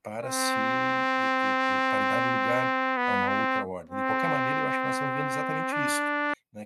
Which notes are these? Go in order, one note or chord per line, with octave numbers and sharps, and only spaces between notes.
C4
B3
C4
C4
D4